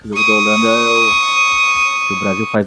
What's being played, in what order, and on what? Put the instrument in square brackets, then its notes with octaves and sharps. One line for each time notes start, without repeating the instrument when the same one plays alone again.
[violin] C#6 D#6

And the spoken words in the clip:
que o jogo da Holanda é o. Que o Brasil faz